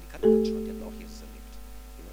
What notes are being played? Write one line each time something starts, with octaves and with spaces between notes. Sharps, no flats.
A3 G4 A4